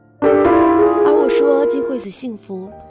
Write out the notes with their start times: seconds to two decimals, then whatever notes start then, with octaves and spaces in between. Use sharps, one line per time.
0.22 D4 G4 A4
0.45 E4 F4
0.78 G#4
1.14 A#4